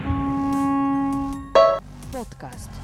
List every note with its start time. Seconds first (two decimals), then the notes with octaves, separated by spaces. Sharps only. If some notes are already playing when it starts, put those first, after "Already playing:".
0.04 C#4
1.55 C#5 E5